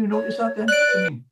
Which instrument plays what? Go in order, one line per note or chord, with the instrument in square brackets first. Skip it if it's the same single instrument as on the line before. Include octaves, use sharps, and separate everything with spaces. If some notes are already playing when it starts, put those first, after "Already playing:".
[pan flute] C#5
[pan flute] D5 [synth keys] F#6 D7
[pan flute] B4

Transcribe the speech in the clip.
you notice that then? Something